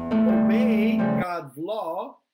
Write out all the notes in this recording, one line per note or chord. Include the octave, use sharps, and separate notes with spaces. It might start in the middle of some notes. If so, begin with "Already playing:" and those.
Already playing: E2
A2 A3
G3
C#3 F3 G3